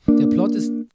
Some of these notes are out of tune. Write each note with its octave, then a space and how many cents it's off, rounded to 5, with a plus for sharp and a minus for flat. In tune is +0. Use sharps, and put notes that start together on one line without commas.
A#3 +0 D4 +0